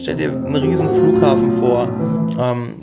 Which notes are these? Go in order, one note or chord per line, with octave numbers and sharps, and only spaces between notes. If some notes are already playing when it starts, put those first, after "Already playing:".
Already playing: F2
F1
C3
F2
F#3 G4
A2 F#4
F#3 F4
A2 F4
B1
F#3
B1
A2
E3
E3